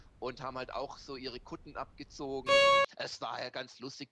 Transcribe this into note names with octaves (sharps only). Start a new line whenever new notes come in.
C#5